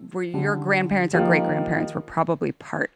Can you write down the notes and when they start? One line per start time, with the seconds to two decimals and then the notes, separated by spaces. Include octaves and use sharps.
0.34 D3 G3 D4
1.15 D#3 F3 G3 A#3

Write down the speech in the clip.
where your grandparents or great grandparents were probably part